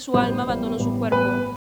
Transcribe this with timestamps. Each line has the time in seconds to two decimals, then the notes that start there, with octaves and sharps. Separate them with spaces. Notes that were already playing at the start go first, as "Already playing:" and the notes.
0.14 A1 A2 G3 B3 C5
0.47 A1 A2 G3 B3
0.79 A1 A2 G3 B3
1.11 A1 A2 G3 B3 B4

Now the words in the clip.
su alma abandonó su cuerpo,